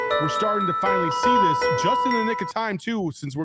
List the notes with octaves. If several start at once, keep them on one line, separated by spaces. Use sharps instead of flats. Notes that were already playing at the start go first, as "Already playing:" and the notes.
Already playing: A4 B4 B6
D5 E6
E6
E6
B4 B6
B5
B4
B5
B4 B6
B5
B6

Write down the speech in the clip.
we're starting to finally see this just in the nick of time too, since we're